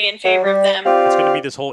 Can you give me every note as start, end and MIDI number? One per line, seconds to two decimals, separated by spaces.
0.25 0.39 54
0.45 0.70 55
0.85 1.36 60
0.85 1.36 65
0.85 1.36 67
0.85 1.36 74
0.85 1.36 77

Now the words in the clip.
be in favor of them. it's going to be this whole